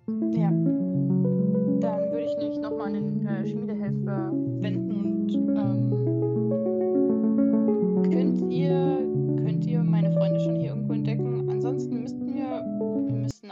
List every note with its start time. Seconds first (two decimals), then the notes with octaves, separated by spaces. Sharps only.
0.08 A3
0.22 E4
0.37 E3
0.51 E4
0.66 C#4
0.80 F#3
0.95 C#3
1.10 F#3
1.25 B4
1.39 G#3
1.54 B4
1.68 C#4
1.83 D5
1.98 D5
2.12 D4
2.27 D5
2.42 D4
2.57 D4
2.71 A4
2.85 G#3
3.01 D3
3.15 A3
3.30 E4
3.44 G#4
3.59 G#3
3.74 G#3
3.87 C#3
4.03 F#4
4.17 E4
4.32 C#4
4.47 B2
4.62 F#3
4.76 E4
4.90 G#3
5.05 E4
5.19 G#3
5.34 C#4
5.48 C#4
5.64 B2
5.78 B2
5.92 G#4
6.07 E4
6.22 G#4
6.36 A3
6.51 C#5
6.66 F#4
6.81 F#4
6.95 C#4
7.10 A3
7.24 A3
7.38 C#4
7.53 A3
7.68 G#4
7.82 F#3
7.97 F#3
8.13 E4
8.26 B3
8.42 F#4
8.56 E3
8.70 F#4
8.86 D4
8.99 A3
9.15 C#3
9.29 D4
9.44 E3
9.58 G#3
9.73 E3
9.88 E3
10.03 D5
10.17 D5
10.31 E4
10.46 E4
10.61 C#3
10.75 G#3
10.90 D4
11.04 C#3
11.19 F#4
11.34 F#4
11.48 F#4
11.64 D4
11.78 B3
11.92 B3
12.07 B3
12.21 B3
12.36 D4
12.51 E5
12.66 G#3
12.81 A4
12.95 C#4
13.09 B2